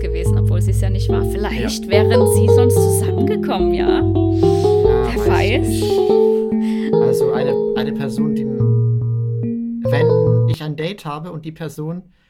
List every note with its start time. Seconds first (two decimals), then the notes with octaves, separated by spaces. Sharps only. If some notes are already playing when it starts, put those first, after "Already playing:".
Already playing: A#1 G#4 A#4
0.26 G#2
0.68 A#1
1.09 A3 F4 G4
1.51 A3
1.93 G2 G4 A4
2.14 B4
2.21 G#4 A#4
2.35 G2
2.48 G#4 A#4
2.76 E3 G4 A4
3.08 F#4
3.18 G#3 F4 G4
3.59 A1 F4
3.79 F4
3.87 E4 F#4
4.02 G2
4.15 E4 F#4
4.43 E3 F4 G4
4.64 F#4 G#4
4.84 A1 G4 A4
5.16 G#4
5.26 G2 F4 G4
5.54 E4 F#4
5.68 A3
5.82 G#4
5.90 G4
5.98 F#4 G#4
6.09 A3 G4 A4
6.52 A3
6.93 E3 G#4 A#4
7.21 G4 A4
7.35 A3
7.41 B4
7.48 G#4 A#4
7.76 A3
8.18 A3
8.60 A#2
9.01 A#2
9.43 A#3
9.85 A#2 C5
9.93 B4
10.01 A#4
10.09 A4 B4
10.27 A#2